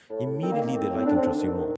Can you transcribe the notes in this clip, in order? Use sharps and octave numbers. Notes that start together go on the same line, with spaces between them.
A2
A2
D#3 C4
A#3
D#3
A#3
A2 C4
A2
C4
D3 D4
C4
D3
D4
D#3 D4
D#3